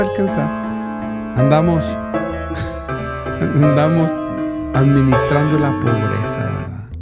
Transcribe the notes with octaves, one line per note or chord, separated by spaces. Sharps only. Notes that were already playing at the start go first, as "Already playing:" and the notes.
Already playing: G#4 C5
A2
A2
A2
A2 C5 D#5
A2
E3 C#5 E5
E3
C3
C3
C3 C5 D#5
D#3
D#3
C3
C3 A4 C#5
D#3
C3
C3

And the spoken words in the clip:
alcanzar. Andamos, andamos administrando la pobreza, ¿verdad?